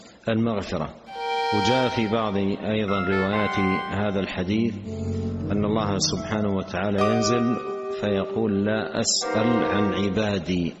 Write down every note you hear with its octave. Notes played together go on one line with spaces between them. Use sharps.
A#4 G5
F5 E6
A4
G4 F#5 C6
G2
F#1 A3
D#3
E5
G4 D#5 F#5 D6
A#3 B3 D#4 G4 A#4 C5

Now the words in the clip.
المغفرة. وجاء في بعض أيضا روايات هذا الحديث أن الله سبحانه وتعالى ينزل فيقول لا أسأل عن عبادي